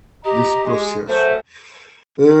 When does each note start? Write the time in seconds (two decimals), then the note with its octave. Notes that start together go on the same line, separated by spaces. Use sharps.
0.25 G4 D#5 A#5
0.65 G#3
1.08 F#2 A3 C5